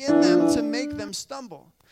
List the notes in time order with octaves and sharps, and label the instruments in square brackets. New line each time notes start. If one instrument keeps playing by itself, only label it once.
[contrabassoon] E3 [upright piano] D4
[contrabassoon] F3
E3